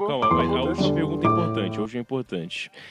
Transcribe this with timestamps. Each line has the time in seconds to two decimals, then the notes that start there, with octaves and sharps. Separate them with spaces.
0.22 D6
0.31 E2 C6
0.78 D3 G3
1.24 A2 D6